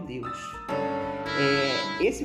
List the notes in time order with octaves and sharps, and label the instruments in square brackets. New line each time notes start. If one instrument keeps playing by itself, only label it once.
[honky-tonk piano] D#6 E6 A6
[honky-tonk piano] G2 C#4 C#5 [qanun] D3 A4
[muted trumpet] E4 [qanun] A#4